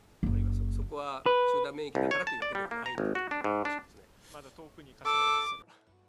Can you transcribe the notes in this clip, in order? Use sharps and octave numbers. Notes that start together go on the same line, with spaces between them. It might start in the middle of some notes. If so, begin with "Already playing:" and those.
F#1 A#3
B4
C2
C#5
A5
D5
G3
A#3
A#5
G#1
F#4
D4
G#2
D4
A4 D6